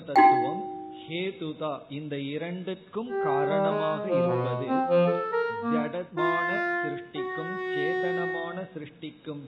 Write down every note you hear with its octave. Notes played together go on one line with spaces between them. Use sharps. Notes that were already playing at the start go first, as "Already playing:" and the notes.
D#4 F#4 G5
G4
G3
G#3
F3
B2
C4
F3
A4
A#4
A#3
F4
F#4